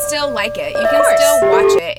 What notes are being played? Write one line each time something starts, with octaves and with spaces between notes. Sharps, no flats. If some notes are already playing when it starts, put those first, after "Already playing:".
Already playing: D5
D5
E5
E5
G4
A4
G4